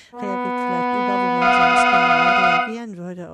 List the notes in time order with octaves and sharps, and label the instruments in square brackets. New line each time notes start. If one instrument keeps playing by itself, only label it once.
[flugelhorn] B3
[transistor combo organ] F5 F#5 D#6